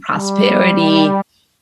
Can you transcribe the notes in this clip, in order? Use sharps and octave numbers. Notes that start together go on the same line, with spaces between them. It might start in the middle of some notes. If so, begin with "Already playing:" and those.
G3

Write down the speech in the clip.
prosperity.